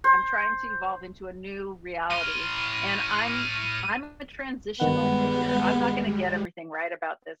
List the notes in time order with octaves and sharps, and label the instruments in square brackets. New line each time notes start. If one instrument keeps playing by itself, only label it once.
[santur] C5
[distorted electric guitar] A2 C6 [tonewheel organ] F6 [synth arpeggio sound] D#7
[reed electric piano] G2 D#3 F#5 [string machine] G3 G#3 [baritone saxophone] B3